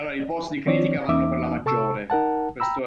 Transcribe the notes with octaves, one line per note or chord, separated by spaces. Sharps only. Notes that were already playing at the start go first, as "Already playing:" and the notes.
D#3 F3 C4 D4 C#5 D5
E2 E3 A#3 D#4 E5 D6
C3 A4 A5 C#6 E6
D#4 A#4 F#5 A5
G5 A#5 B5 E6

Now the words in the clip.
allora, i post di critica vanno per la maggiore, questo